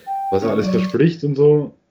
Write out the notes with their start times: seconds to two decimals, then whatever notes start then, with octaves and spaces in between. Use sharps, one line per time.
0.06 G5
0.42 D2 C#4 C#6
0.62 F#3 D5